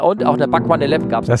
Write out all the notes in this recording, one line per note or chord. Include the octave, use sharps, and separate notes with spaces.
B2 F#3 B3
C2 A#2 F3 A3
E3 G3 B3